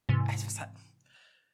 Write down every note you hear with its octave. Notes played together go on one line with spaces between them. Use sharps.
G#2 C3 E3